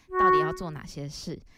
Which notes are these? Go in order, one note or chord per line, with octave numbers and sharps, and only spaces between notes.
F#4